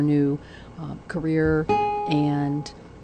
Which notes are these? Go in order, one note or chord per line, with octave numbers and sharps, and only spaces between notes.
G#4